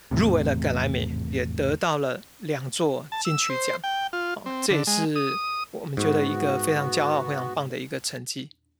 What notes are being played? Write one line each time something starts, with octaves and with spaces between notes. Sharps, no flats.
G#1 E2 A2 C3
A5
E6
C5
G5
F4
C4
D3
G#3
D#6
G#2 B3 F#4